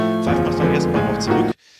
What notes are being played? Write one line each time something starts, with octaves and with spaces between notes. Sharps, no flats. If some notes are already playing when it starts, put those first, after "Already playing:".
Already playing: A2 F3 A3
F#1 E2 C#3 F3
F2 D3 F3 G#3 B3
A#1 A2 F3 G#3
A2 F3 A#3 D#4 F#4